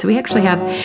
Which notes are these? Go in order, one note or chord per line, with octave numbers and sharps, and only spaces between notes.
F4
G#2 D#3 F#3 F#4
F#4